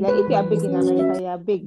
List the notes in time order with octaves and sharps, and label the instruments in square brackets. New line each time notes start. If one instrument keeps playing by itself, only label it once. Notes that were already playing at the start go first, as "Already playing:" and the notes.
Already playing: [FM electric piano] G#3
[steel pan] B4
[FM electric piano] E3
C#4 F#4
[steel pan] E5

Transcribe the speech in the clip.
Like if you are big in America, you are big.